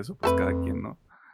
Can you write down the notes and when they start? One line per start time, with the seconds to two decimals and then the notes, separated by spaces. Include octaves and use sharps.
0.23 F2 A3 A4 B4